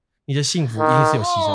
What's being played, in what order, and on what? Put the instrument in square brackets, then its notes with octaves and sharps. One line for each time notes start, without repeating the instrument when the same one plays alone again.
[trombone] D#3